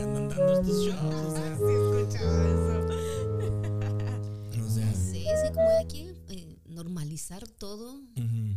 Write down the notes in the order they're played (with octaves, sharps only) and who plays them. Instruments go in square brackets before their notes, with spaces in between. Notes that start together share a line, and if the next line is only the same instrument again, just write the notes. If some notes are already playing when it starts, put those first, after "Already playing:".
Already playing: [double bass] G#3
[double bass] F#3 [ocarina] C#5
[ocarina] G#4
[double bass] D#3
[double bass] G#2 [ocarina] G#4
[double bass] E2 [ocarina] A4
[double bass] G#2
A2
F#2
[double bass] E2 [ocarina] D#5
[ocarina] E5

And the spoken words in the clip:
andan dando estos shows. O sea, Sí, he escuchado eso. o sea, No sé, es que como hay que eh, normalizar todo,